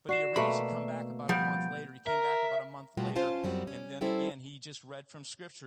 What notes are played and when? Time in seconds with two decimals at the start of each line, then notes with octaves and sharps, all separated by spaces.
0.09 F#4 D5 C7 E7
0.36 B2 A3 A#3 B5
1.29 F3 G3 F#5 G6 D7
2.07 A#4 E5
2.97 B2 G3 A3 A#3 F4 F#4
3.15 C#4 F4 C5 F5 A5
3.44 F#2 G3 C4 F#4
3.67 C#4
4.01 G3 C#4 E4 A4 C5